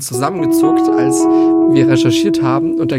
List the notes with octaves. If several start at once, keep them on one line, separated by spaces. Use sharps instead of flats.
F#4
E4
F#4
G#4
E4
F#4
E4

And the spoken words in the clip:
zusammengezuckt, als wir recherchiert haben und da